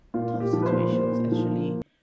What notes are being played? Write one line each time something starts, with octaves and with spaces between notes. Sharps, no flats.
A#2 F4
A#2
G4
F3
B4
C5
A#2
A#2
A#2
F3
A#3